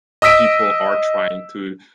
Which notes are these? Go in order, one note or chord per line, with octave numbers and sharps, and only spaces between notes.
D#5 D#6 E6 B6 D7